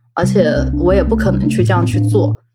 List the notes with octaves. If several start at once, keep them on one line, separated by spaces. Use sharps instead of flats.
C3 G3
A#3
C2 C4
D4
C2 C4
A3
C3 G3
A3
A2
C4
A2 D4
D4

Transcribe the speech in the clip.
而且我也不可能去这样去做，